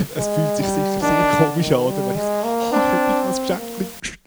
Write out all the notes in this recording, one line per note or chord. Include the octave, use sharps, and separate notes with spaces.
G#3
G3
D#3 D4
D3
D#3
G3
G#3
A#3
C4 D4
A#3